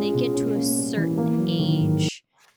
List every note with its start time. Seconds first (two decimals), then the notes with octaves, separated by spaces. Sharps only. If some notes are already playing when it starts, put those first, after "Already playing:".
Already playing: G#3 C#4 F4
0.14 B2
0.35 C#4
0.55 A#3
0.76 G3
0.97 E3
1.18 A#3
1.38 F#3
1.59 D#3
1.80 G#2